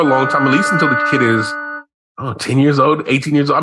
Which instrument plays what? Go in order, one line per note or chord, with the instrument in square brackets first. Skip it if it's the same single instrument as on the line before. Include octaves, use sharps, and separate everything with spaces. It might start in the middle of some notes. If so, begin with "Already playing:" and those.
[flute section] D4 A#5 D#6 F#6